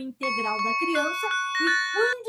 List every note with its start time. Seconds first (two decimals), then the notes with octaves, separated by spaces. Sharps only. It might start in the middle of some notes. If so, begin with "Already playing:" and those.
0.23 C#6 C#7
0.59 C#6
0.95 F#6
1.31 F#6
1.55 A#6
1.67 F#6 A6